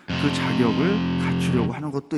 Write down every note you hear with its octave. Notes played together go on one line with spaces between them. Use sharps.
F2 C3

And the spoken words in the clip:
그 자격을 갖추려고 하는 것도